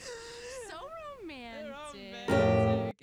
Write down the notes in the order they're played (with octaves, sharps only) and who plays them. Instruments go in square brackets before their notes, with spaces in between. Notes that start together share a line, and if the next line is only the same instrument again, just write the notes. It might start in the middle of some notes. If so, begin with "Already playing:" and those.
[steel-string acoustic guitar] F2 A2 G4 [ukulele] A#4 C#5